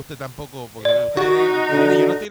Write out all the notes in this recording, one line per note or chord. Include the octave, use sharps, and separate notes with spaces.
D5
D#4 F#4
D3